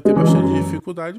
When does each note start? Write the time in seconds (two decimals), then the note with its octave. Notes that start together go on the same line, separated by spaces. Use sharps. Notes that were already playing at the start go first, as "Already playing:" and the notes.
0.05 G#3
0.16 E3
0.27 F#2